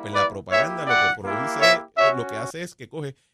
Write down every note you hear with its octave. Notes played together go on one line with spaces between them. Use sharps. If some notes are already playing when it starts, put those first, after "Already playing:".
Already playing: G3 A#3 E4
B4 D5
A#3 E4 G4 C#5 E5
D5 F#5
A#3 E4 G4
C#5 E5
C#4 F#4 C#5 E5